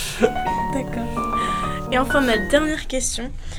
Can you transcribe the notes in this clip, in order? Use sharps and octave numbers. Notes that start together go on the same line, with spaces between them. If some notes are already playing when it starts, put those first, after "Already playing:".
D2 F#5
F#5
F#3 A#5
A#5
D3
A#3
D2 D6
D6
F#3
D6
D3 D#6
A#3
D#2 F#6
F3 A#6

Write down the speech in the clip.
D'accord. Et enfin, ma dernière question.